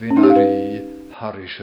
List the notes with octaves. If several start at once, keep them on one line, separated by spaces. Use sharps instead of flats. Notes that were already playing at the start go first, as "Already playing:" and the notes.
C#4
D#4
G4
F5
B4